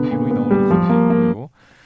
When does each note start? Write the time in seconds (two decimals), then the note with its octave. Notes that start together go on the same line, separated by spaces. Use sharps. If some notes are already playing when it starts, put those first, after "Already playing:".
Already playing: D3 B3
0.11 A#2
0.31 B3
0.51 G3
0.71 F3
0.89 A#3
1.10 A#3